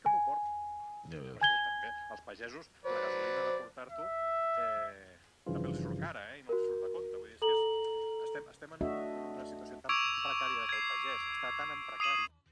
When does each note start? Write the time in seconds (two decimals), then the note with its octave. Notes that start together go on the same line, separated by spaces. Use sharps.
0.06 G#5
1.41 G#5 G#6 G7
2.85 F#3 B4 C5 D5
3.91 E5
5.46 G1 G2 C#3 E3 F3 F4
6.49 F#4 A#4
7.42 A4 A#5 F#7
8.81 A3 D4 F#4 A4 D#5 E5
9.89 C#6 D6 E6 G#6 D7 F7
10.69 G#6 C7
12.00 D#6 C7 D#7 E7 F#7